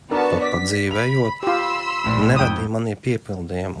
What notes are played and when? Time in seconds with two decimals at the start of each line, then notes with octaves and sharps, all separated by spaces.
0.11 B3 D4 F#4 A#4 A5
0.42 D5 B6
0.91 B5 F7
1.43 F4 G4 B5 C6 E6
2.04 A#1 A2
2.36 F2 G#2 G5 D#6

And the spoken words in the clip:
pa, pa dzīvi ejot, neradīja manī piepildījumu.